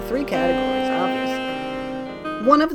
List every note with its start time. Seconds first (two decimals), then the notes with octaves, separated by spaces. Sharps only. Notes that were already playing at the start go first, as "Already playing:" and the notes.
Already playing: A#2 G3
0.31 G2 D3 G#3 C4
0.90 A#2 G#3
1.47 D2 C3 D#3 G3
2.04 F2 D#3 G#3 D4
2.24 D#4
2.42 D#4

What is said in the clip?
three categories, obviously. One of